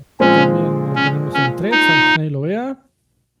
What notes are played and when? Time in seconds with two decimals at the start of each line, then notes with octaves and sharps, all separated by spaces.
0.20 A#2 F3 G#3 C4 C#4 F4
0.95 C#4
1.34 C#4
1.71 D#4